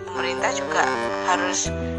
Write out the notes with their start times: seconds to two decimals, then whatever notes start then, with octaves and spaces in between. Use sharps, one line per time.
0.15 C3
0.42 C#3
0.68 D#3
0.82 C3
0.95 A#2
1.09 G2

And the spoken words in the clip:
pemerintah juga harus